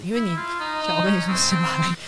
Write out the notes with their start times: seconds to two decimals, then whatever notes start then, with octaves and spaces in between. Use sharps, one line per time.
0.14 E4
0.37 F4
0.60 D#4
0.83 D#4
1.05 C#4
1.28 C4
1.51 C4